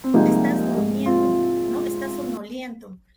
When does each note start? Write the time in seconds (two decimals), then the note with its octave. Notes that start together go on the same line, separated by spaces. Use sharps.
0.04 C4
0.14 C2 C3 F3 G#3 A#3 D#4
0.76 G#2 G#3
1.06 C4 F4